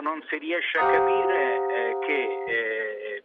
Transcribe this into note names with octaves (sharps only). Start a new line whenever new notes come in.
G4 C5 F5 F#5 A#5 D#6